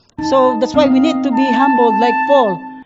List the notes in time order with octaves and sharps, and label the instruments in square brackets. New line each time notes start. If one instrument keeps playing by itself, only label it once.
[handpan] D#4 [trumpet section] A5
[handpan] C4 [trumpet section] D#5 F5
[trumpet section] A5